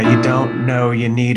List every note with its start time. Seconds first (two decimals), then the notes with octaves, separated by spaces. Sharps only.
0.04 A#2 D4 E4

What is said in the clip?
you don't know you need